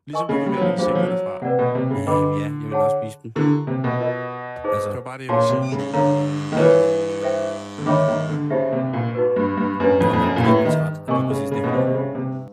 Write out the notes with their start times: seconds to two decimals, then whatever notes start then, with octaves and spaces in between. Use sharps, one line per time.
0.13 A#4 D#5 G#5 C#6
0.29 C#3
0.46 G3
0.54 F#3
0.61 F3
0.78 G3 D4 F4 G#4 C5 F5
0.87 F#3
0.95 F3
1.03 F#3
1.42 C3 B4 D5 F#5
1.59 B2
1.75 C3
1.90 C#3
2.06 D3 B4 D#5 G5 B5 D6
2.71 G#4 C#5 F#5 A5
3.36 D3 E4 G4 A#4
3.67 C3
3.84 B2
4.00 F4 A#4 D#5
4.64 D#4 G#4 C5
5.29 A#2 G#4 C#5 F5 A5 C6
5.50 C3
5.72 C#3
5.93 D3 A#4 C#5 F5 A#5
6.52 D#3
6.57 E3 F4 A#4 C#5
7.22 A4 C5 E5 G5
7.78 D3
7.86 D#3 C#5 E5 G5 B5 D6
8.08 D#3
8.29 D3
8.50 C#3 D#4 G4 C5 E5
8.72 C3
8.93 A#2
9.15 D#4 F#4 B4
9.36 G2
9.57 G2
9.80 F#2 D4 G4 B4
10.01 F2
10.13 F2
10.23 F#2
10.36 A#2
10.43 A2 E4 G4 B4 E5
10.65 D#3
11.08 C3 A#4 D#5 G#5 C#6
11.30 C#3
11.51 C#3
11.64 B2
11.72 C3 G4 C5 D#5
11.87 C3
11.94 C#3
12.15 C3